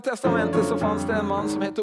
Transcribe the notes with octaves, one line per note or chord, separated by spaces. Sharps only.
F#2 D3 F3 A3 C5
D5
F#2 D3 F3 A3 C#5
F2 D3 G3
F2 D3 G3
G#1 G#2 D#3